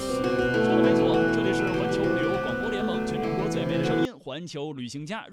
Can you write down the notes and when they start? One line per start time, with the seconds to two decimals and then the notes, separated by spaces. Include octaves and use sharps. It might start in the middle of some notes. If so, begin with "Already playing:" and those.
Already playing: G3 C4
0.09 B2
0.24 B2 F#4
0.39 B2
0.54 A3 E4
0.69 F#3
0.83 E3 E4
0.99 A3
1.14 B2 F#4
1.28 B2
1.44 B3
1.59 F#3
1.67 F#4
1.74 E3 G4
1.89 G3
2.03 C3 F#4
2.19 C4 G4
2.34 F#3 F#4
2.48 B3
2.63 D4 G4
2.79 A3
2.94 F#3
3.09 D3
3.23 E3 E4
3.39 E3
3.54 C3
3.69 E3
3.74 E4
3.83 D3 F#4